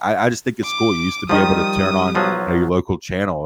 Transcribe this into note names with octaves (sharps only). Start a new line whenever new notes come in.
D6
D#3 F3 G3 D#5 D#6
B1 F3 F#3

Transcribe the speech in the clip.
I, I just think it's cool. You used to be able to turn on you know your local channel.